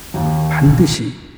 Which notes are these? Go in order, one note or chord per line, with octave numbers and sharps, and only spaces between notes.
D#2
B2